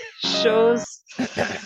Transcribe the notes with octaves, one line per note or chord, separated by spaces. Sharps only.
C#2 C#3 F#3
D#5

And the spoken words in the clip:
shows.